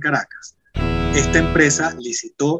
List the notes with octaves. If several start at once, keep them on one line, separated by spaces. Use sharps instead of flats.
D1 E2 E3 E4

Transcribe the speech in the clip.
Caracas. Esta empresa licitó